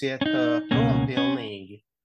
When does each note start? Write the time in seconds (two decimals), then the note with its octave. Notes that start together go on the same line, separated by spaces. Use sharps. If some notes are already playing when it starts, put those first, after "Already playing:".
0.21 C#4
0.26 D#4
0.71 C#2 B2 A#3 C#4
1.17 C#4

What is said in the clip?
iet prom pilnīgi.